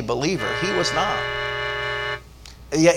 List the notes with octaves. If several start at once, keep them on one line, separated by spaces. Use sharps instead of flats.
B2 G#4 D5